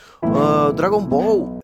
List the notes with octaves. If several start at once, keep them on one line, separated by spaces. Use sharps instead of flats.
B1 A2 E3 E4
B1 B2